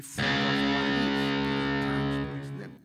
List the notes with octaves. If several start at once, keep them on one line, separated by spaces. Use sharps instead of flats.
C#2 C#3